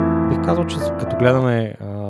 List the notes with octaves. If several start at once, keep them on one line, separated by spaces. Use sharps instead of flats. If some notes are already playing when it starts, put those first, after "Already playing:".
Already playing: F2 E3 A3 E4
D5
E5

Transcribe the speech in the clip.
Бих казал, че като гледаме,